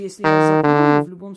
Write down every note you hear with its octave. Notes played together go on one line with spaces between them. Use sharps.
D#3
D3